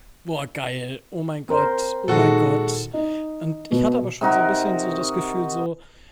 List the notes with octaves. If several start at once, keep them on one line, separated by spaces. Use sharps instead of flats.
C4 A#4 C5
A#2 D#3 G#3 F#4 A4
D#4
B2
C3 D#4 F#4 A#4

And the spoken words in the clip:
boah geil, oh mein Gott, oh mein Gott. Und ich hatte aber schon so ein bisschen so das Gefühl so,